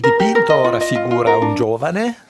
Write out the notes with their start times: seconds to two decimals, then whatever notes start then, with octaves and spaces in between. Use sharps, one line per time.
0.04 A#4
0.20 G4
0.35 A#4
0.50 D#5
0.65 F4
0.81 D#5
0.95 F4
1.11 F4
1.27 A#4
1.42 D4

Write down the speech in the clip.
dipinto raffigura un giovane